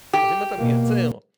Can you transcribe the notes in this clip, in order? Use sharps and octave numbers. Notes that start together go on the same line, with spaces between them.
G4
B2 A#3